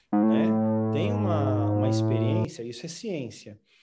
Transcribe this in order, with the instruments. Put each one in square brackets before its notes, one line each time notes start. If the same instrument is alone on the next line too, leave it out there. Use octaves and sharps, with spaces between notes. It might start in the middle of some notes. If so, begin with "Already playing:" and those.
[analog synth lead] G#2
A2
G#2
A2